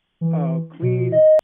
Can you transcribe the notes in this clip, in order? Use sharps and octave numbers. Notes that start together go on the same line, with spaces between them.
E3
B2
D#5